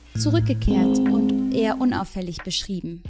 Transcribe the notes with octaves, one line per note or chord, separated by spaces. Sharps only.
A2
G#3 C4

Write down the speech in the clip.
zurückgekehrt und eher unauffällig beschrieben.